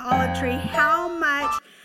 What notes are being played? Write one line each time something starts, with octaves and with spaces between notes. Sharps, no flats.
F2 G5
E5 A#5
A5 D6 E6